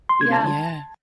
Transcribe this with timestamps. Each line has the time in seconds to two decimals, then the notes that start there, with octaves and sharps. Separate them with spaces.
0.09 C6
0.21 G#6
0.33 A5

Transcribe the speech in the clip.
yeah. Know? Yeah.